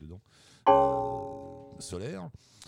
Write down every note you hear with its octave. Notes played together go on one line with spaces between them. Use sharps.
C#4 G#4 C#5 G5 A5 C6